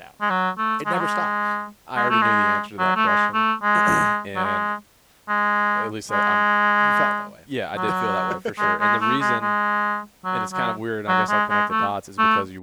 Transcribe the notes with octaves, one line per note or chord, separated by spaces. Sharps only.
G#3
F#3
A3
G#3
F#3
G#3
G#3
A3
G#3
F#3
A3
G#3
A3
G#3
F#3
G#3
G#3
G#3
F#3
G#3
G#3
A3
G#3
G#3
F#3
F#3
F#3
G#3
G#3
A3
A3